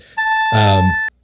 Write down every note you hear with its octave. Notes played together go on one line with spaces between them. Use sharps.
A5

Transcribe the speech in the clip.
um,